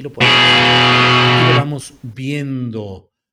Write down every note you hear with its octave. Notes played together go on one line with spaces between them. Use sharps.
B2 G#4